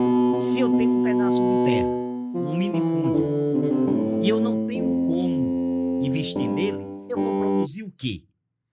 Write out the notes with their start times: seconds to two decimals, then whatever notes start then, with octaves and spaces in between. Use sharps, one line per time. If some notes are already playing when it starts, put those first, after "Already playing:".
Already playing: B2
0.33 B2
0.73 B2
2.34 F3
2.73 E3
3.03 E3
3.14 D3
3.54 C3
3.62 D3
3.70 C3
3.87 G2
3.94 A2
4.75 F2
6.35 G2
7.16 G2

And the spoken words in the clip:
se eu tenho um pedaço de terra, um minifúndio, e eu não tenho como investir nele, eu vou produzir o quê?